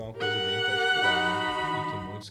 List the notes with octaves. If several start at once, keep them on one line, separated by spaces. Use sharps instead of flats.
G4 A#4 F#5
D#4 F#4 B5